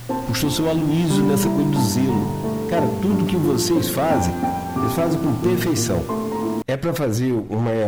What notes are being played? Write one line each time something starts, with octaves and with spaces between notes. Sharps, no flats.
C4 A5
F2
E3
G3
E4 A#5
G2 A5
D3 A#5
A3
G2 A5
G2
F3
C4
F2 G5
F2 G5
C3 D6
E3
A#2
A#2
A3 C6
A#5
E4